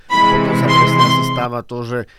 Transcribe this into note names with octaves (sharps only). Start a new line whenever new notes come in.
C3 E3 G#3 B5
C6
C6